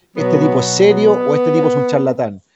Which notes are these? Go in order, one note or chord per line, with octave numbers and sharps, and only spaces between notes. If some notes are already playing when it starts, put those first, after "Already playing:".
B2 F#3 B3
B3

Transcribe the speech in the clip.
Este tipo es serio o este tipo es un charlatán.